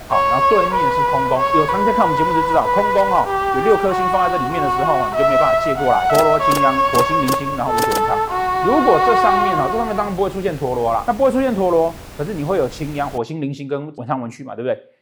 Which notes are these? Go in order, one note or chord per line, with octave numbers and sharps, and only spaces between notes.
C#5
B4
C#5
B4
B4
G4
F#4
F#4
E5
F#5
E5
C#5
A4
F#4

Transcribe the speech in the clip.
好，然后对面是空宫，有常在看我们节目就知道，空宫哈。有六颗星放在这里面的时候啊，你就没有办法借过来。陀螺、擎羊、火星、铃星，然后武曲文昌。如果这上面哈，这上面当然不会出现陀螺啦，那不会出现陀螺，可是你会有擎羊、火星、铃星跟文昌、文曲嘛，对不对？